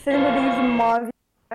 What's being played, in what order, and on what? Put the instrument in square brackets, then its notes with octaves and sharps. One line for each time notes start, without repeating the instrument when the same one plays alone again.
[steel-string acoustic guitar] F2 A2 F3 [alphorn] E3 [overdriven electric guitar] C5 C#5 [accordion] F5 C#6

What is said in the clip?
Senin böyle yüzün mavi.